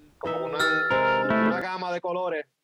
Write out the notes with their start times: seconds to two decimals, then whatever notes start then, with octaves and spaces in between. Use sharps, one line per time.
0.24 E3 D#4 E5
0.60 G4 E6 F6 A6
0.90 C3 G#3 A#4
1.30 A3 E4